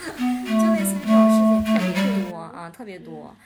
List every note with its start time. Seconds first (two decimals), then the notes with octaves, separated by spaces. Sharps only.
0.18 B3
0.47 A3
0.77 G3
1.02 G3
1.06 A3
1.65 A3
1.79 F#3
1.94 G3